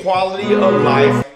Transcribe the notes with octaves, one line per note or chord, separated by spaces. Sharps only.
B2 G#3 B3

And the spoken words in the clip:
quality of life